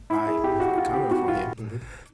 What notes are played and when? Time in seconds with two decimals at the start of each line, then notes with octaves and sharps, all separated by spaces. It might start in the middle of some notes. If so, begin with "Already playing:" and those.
0.10 E4
0.26 G#4
0.44 G4
0.60 F#4
0.77 F4
0.93 G4
1.11 F#4
1.28 F4